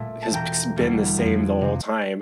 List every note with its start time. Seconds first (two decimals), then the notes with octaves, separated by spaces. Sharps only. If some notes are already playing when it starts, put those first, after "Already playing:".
Already playing: A#2 A3
0.23 A5
0.31 E1 G5 A#5
0.76 E2 D3 G3 A#3
1.18 F2
1.61 C3 F3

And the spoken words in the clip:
has been the same the whole time.